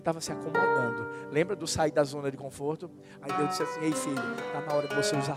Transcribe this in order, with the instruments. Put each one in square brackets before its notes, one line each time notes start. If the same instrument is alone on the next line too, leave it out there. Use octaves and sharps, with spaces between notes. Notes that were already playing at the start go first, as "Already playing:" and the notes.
[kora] A#4
[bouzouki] F#3
B4
C4
A#3
B3
D5
G#3
C#3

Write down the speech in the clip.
estava se acomodando. Lembra do sair da zona de conforto? Aí Deus disse assim: ei filho, está na hora de você usar